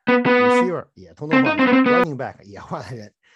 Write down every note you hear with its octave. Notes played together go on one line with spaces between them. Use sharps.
B3
B3
C4
D#4
C4
B3
C4
B3